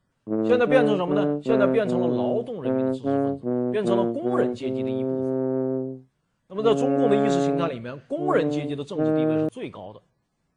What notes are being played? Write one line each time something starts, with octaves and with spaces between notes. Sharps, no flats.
A2
D3
D3
C3
B2
C3
C#3
B2
A#2
B2
C3
C#3
D3
D#3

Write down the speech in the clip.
现在变成什么呢？现在变成了劳动人民的知识分子。变成了工人阶级的一部分。那么，在中共的意识形态里面，工人阶级的政治地位是最高的。